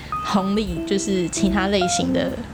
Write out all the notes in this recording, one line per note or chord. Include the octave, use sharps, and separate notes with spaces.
D#6
E4
E4
F5
C4